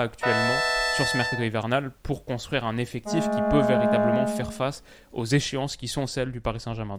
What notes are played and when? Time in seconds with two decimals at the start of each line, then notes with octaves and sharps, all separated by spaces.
0.23 B4 D#5 E5 F#5 A5
3.06 G#3 A3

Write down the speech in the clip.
actuellement sur ce mercato hivernal pour construire un effectif qui peut véritablement faire face aux échéances qui sont celles du Paris Saint-Germain.